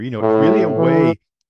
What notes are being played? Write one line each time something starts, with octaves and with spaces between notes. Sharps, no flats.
A2
E3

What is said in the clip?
You know, it's really a way